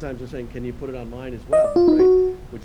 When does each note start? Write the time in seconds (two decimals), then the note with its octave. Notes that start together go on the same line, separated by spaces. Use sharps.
1.53 D#5
1.64 D5
1.76 F4
1.88 D#4
1.99 F#4